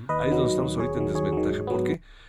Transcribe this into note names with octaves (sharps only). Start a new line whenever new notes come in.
D#2 B4 D#5
D#3 F#3
D#2
D#3 F#3
D#2 G#4 C#5
D#3 F#3
D#2 G#4 C#5
D#3 F#3
G#2
F#3 B3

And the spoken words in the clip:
Ahí es donde estamos ahorita en desventaja. ¿Por qué?